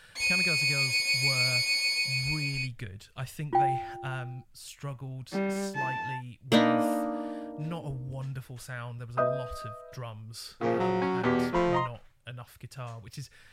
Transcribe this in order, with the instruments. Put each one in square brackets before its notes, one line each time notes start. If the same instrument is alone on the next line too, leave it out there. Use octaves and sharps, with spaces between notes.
[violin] C#7 D#7
[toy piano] F4 G5
[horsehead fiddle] G3
A5
[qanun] A#3 D4 D#4 B4
[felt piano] B4 D#5 E5 D#6 G6
[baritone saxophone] A#2 [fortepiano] C#3 F3
[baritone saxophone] F#3
[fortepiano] C#4
[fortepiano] E2 G4 [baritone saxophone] B2
[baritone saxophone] F3 [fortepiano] A3 B5
[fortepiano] D#5 A#5 C6